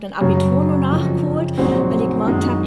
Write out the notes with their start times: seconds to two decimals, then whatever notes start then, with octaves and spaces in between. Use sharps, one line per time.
0.21 F#2 C#3 F#3
0.89 F2 C#3 F3
1.58 A#1 G#2 F#3 C4 F#4
2.27 F#2 D#3 G#3 D#4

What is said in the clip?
dann Abitur noch nachgeholt, weil ich gemerkt habe,